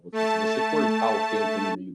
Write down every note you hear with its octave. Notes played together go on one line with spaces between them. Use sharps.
A3 A5